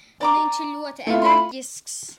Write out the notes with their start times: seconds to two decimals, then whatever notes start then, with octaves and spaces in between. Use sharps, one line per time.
0.21 D5 A#5 D6
1.07 A3 E4 F4
1.22 B5 C6